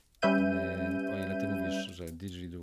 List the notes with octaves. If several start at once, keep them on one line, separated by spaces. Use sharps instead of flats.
G3 C#4 B4 E5 G6 D#7